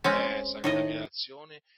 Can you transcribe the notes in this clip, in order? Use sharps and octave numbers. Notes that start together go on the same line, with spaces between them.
G#3 C4 C#4
A2 D#3 D#5